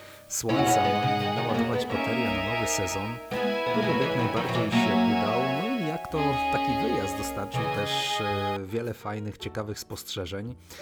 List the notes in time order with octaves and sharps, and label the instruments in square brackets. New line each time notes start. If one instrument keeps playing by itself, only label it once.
[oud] C#4 E4 [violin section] G#4 D#5 F#5
[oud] F#4
C#4 E4
G#3 B3
C#3
D#3
D#3 F#3
B3
F#3 A#3
G#3 B3
[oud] A#3 C#4 [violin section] D#4 A#4 E5 G#5
[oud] G#3 B3 [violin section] E4 B4 E5 G#5
[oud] B3
A#3
G#3
F#3 A#3
E3 G#3
D#3 F#3
D#3 F#3
F#3
E3 G#3
[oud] F#3 A#3 [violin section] F#4 C#5 E5 G#5
[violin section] C#4 G#4 D#5
[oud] C#3 E3 [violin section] G#4 D#5 G#5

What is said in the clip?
słońca, no i naładować bateria na nowy sezon. Urlop jak najbardziej się udał, no i jak to taki wyjazd dostarczył też e, wiele fajnych, ciekawych spostrzeżeń.